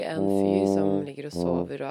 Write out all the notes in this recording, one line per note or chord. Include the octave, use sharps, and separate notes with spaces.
G2
F2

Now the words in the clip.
en fyr som ligger og sover og